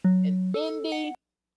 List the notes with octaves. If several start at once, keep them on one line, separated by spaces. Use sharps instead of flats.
F#3
A4
F#5